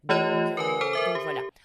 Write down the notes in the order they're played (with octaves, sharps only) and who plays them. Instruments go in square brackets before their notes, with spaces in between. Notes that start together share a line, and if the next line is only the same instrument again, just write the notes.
[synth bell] E3 A3 F4 G4 C#5 D#5
A#4 B4 G#5
A4 C5 G#5
A#4 E5 D6
G4